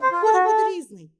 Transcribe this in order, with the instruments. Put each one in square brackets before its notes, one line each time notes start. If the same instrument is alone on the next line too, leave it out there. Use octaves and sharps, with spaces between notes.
[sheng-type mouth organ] C5
F4
A4
F#4
A4